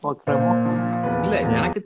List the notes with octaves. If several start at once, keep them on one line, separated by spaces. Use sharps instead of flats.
A#2 C5
F3
E2 B4
E2